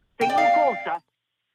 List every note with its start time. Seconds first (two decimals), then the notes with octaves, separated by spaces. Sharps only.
0.21 G5
0.29 D5
0.38 F5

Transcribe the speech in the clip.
tengo cosas,